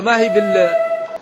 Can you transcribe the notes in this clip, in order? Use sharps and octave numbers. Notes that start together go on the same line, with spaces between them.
E5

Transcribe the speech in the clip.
ما هي